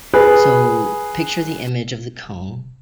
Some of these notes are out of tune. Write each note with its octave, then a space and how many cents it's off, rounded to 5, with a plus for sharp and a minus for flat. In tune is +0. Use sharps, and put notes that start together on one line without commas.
G#4 +0 B4 -5